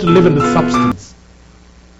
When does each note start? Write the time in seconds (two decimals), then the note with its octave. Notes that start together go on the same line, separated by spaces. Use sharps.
0.07 B2 E6
0.40 B3 F4 E6
0.74 B2 D6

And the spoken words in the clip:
to live in the substance.